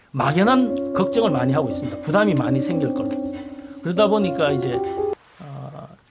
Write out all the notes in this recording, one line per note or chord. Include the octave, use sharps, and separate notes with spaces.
F4
C#4
C#4
C#4
C4
C#4
C#4
D4
D4
D#4
D4
C#4
C4
C#4
C#4
F4
F#4
G4
G#4